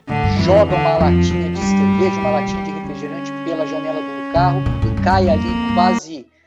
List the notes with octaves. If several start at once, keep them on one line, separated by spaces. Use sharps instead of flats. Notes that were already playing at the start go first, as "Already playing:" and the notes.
A2 D3
G2
F2 E3
E2 D3
F2 F3
F2
G2 G3
A2
A#2
D3
E3
D3 C#4
C#3
A#2
A2
G2
G2
F2 A#3
F2
G2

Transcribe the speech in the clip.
joga uma latinha de cerveja, uma latinha de refrigerante pela janela do carro e cai ali quase